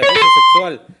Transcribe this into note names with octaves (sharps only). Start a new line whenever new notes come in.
C#5
B5
A4
C6